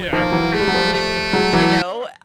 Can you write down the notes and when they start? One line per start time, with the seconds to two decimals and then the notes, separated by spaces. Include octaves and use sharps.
0.13 D#3 F3 A#3
0.32 E3 F#3
0.53 G#3 A3
0.60 G3
0.67 F#3
0.74 F3 G3
0.93 A3
1.33 F#3 G#3
1.53 E3 F#3